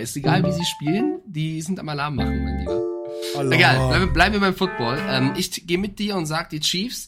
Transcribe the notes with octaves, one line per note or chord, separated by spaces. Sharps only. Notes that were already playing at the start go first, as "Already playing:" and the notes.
C3 D#3 G4
F2 D3 D5
A5
F5
F#4
C#2 A3 C4 G5 A6 C7
F4 A4 D5
C2 C5 B5 A#6
A3 G#4
G3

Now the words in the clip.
Ist egal, wie sie spielen, die sind am Alarm machen, mein Lieber. Egal, bleiben, bleiben wir beim Football. Ähm, ich gehe mit dir und sag die Chiefs.